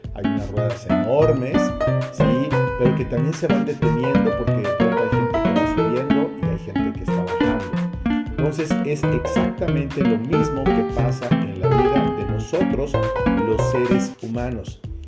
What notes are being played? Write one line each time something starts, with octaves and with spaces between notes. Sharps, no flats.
A3 C#4
A#2 D#5
F#3 B3 D4 E5
A#2 D#5
F#3 B3 D4 D5
D#5
C3 D5
D#3 G#3 C4 C5
C3 B4
D#3 G#3 C4
D#3
G3 A#3
D#3 A#4
B4
G3 A#3
D5
B2 D#5
D5
F#3 A#3 C#5
A#4
B4
B2 A#4
E4
F#3 A#3
D#4
E3 A4
A3 C#4
E3
A3 C#4
F3 A#4
A#4
A#3 D4 B4
F3
A#3 D4
D#3
F#3 A#3
D#3 B4
C5
F#3 A#3
D#3
F#3 A#3
D#3 A4
F#3 A#3 G4
C3
E3 A3 C4
C3 A4
G#4
G4
G#4
E3 A3 C4
A2
F#3 A#3 C#4
A2 C5
B4
F#3 A#3 C#4
A#4
B2 C5
B4
G3 C4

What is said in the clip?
Hay unas ruedas enormes, sí, pero que también se van deteniendo porque de pronto hay gente que va subiendo y hay gente que está bajando. Entonces es exactamente lo mismo que pasa en la vida de nosotros los seres humanos.